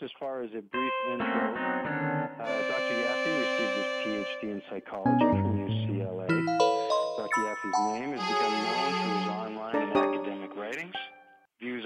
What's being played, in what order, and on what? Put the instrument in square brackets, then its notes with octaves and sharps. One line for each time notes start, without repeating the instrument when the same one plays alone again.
[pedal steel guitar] C5
A3 A#3 C4 C#4 F#4
F#3 B3 C4 D#4
D3 D#3 B3 C#4 D4
[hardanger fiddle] C4 D5
[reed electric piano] B2 B3 C#4 G#5
B3 D#4 D5 A#5
G2
A2
[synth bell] E3 E4 F6
F5
A4 B4 C#5 F5 B5
D#5 C6
B5 E6 A6 C#7
F#5 A5 B5
[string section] F#3 G#4 A4
[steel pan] D4 A4 D5 A#5
D4 G4 C#5 A#5 D#6
G5